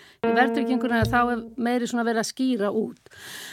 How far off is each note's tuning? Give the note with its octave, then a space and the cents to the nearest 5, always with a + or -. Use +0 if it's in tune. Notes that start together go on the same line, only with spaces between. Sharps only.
A#3 -25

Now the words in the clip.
í verðrygginguna en þá er meiri svona verið að skýra út.